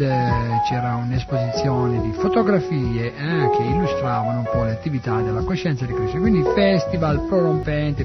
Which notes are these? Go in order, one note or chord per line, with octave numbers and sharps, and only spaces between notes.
G#5
B5
G#5
F#5
C#5
E5
E5
G#4
G#4
F#4
E4
F#4
F#4
G#4
G#4
C#5
F#5
E5
E5
C#5
F#4
F#4
F#4
F#4
B4
E5
C#5
E4
F#4